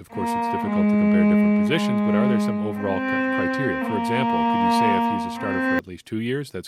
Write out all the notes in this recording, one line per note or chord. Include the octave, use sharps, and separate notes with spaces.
A#3
G#3
G#3
C4
A#3
C4